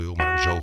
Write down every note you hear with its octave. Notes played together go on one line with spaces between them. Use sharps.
F#4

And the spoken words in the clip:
wil, maar hem zo